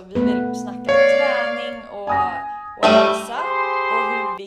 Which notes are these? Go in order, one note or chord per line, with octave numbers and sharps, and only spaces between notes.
A3 B3 B4
C#5 D5 F5
G#5 D#6 A#6
G3 A3 C#5 E5 D#7
G4 G#4 C5 B5 C6